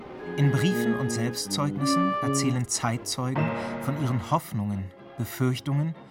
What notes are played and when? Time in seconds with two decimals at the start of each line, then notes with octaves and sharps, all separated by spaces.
0.24 F2 G#4
0.71 A#2
1.03 A#2
1.46 G2
1.81 C#4 D5
2.22 C#3
3.35 G1 A#2 D#5 E7